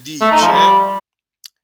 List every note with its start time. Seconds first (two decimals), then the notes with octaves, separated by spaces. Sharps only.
0.21 A3
0.32 D#4
0.42 F3
0.52 G3